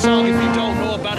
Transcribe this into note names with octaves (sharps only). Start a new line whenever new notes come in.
A#3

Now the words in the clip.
song. If you don't know about